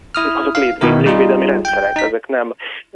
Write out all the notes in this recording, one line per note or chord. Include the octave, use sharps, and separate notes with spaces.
E4 D#6 F6
F5
B2 D#3 E4 A#4
G3 D#4 F4 G#4
G5 G6
D#4 B6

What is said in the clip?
azok légvédelmi rendszerek, ezek nem